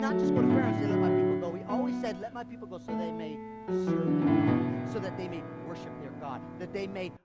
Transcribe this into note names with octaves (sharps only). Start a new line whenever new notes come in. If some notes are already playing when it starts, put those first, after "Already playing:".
Already playing: A3
F#3
D3
B2
A2
A2
D3
F#3
F#3
B3
A3
F#3
E3
D3
F#2
A2
B2